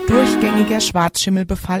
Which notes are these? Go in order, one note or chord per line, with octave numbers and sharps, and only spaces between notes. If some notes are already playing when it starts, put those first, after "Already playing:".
Already playing: F#4
E3 G#3 B3 D#4
G#3 D#4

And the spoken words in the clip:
durchgängiger Schwarzschimmelbefall